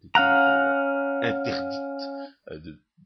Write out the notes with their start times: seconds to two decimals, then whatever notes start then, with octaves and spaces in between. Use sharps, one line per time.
0.15 C#4 F5 F#5 A#5